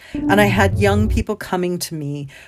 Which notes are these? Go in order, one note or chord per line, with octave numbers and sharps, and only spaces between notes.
D4
A#2
G3
F#2
A2
F#2
B1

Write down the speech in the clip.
and I had young people coming to me